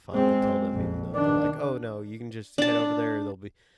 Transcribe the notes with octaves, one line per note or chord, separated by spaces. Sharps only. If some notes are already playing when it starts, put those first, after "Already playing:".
G#3 C4
A#1 F2
D#3 D4
D4 A5